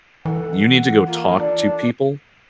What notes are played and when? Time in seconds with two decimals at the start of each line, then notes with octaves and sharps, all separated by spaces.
0.25 E3 A4 F#5
1.07 A#3 F4
1.39 D4 A4 D5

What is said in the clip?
You need to go talk to people.